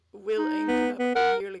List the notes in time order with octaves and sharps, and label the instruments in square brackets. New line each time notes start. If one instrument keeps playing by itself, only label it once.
[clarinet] D#4
[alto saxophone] B3
B3
[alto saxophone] A#4 [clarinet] F#5